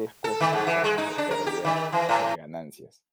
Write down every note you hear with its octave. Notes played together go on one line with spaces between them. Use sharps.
A4
D#3
G#2
E3
G#3
D#4
D4
A#4
G4
D#3
E3
A2